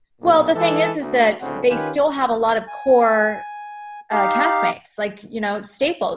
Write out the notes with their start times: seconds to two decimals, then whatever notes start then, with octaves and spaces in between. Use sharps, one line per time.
0.21 B1 A#2
0.55 E3 G#3 A4
1.00 D2
1.40 D2 A2 C#3 C4 F#5
1.69 D#3 C#4 F4 G4 B4 G#5
2.68 G#5
4.11 D#4 G4 F5